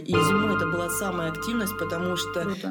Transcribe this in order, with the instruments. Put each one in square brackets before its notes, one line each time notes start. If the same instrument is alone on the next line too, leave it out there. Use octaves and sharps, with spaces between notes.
[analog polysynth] G#1 G2 A4 C6 D#6 F6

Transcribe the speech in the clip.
И зимой это была самая активность, потому что Круто.